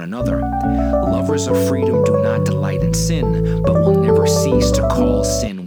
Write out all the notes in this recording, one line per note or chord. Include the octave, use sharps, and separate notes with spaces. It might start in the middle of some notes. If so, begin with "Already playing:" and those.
B1 B2 A3 C#4 D5
D5
F#5
G5
B1 B2 A3 C#4 F#5
E5
D5
G2 F#3 C#4 E5
A4
G2 F#3 C#4 B4
A4
G2 D3 F#3 B4
C#5
C#5
B4
G2 D3 F#3
A1 A2 E3
A1 A2 E3 A4
F#2 E3 G3 C#5
D5
G4
F#2 E3 G3 A4
A4
D5
B1 A2 F#3 B3 D4 B4
D5
C#5
E5
B1 A2 F#3 B3 D4